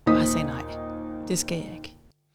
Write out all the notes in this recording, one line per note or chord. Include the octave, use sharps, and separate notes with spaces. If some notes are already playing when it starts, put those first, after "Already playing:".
D#2 A#2 D#4 C5 D#6 B6